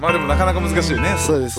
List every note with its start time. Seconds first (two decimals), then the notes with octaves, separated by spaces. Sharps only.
0.09 G3 A#4 C5
0.32 C4
0.53 G3
0.76 E3
0.97 E3 A4 B4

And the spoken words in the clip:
まあでもなかなか難しいよね。そうです。